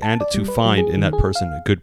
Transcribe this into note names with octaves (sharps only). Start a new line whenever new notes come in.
A5
D5
G3
B4
F#3
G#4
D#3
G#4
F5